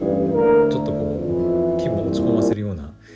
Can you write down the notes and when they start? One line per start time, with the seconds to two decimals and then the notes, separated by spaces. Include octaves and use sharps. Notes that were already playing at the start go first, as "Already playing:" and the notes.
Already playing: A1 G2 E3
0.33 D2 D3 A#3 A#4
1.18 F2 E3
2.03 C2
2.08 A#2